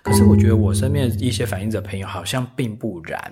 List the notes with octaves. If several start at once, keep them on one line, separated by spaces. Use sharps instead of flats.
E2 G2 G#3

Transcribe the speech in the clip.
可是我觉得我身边一些反映者朋友好像并不然。